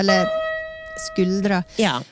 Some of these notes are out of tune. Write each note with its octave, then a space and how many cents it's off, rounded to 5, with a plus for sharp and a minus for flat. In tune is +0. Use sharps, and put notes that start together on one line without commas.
D#5 +40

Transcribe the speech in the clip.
eller skuldre. Ja.